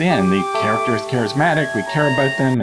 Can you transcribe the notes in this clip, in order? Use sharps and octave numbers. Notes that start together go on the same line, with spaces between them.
G4 D6
A3
G#6
C#5 A#5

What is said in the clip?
in. The character is charismatic. We care about them.